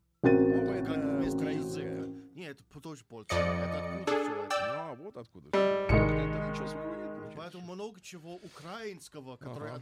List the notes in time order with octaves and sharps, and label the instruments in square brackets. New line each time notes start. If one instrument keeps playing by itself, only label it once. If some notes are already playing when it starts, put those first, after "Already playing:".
[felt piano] A1 C4 F#4 A#4 A6 D#7
[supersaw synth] F2 D5 D#5 C#7
D4 G#4 A4
D5 G5 E6
[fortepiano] G3 [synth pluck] D#5 E6
[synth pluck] A1 A2 C3 [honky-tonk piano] D#3 G#3 C#7